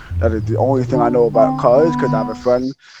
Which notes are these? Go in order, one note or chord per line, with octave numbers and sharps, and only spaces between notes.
F2
A2
B2
D3 D4
C4
B3